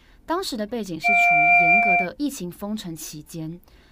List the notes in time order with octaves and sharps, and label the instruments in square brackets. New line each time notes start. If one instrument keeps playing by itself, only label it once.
[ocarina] F5 [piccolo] D7